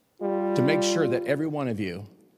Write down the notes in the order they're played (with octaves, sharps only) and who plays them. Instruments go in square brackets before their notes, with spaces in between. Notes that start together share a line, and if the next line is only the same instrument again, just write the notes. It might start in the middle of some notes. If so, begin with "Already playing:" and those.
[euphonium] G3 [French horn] F4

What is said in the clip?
to make sure that every one of you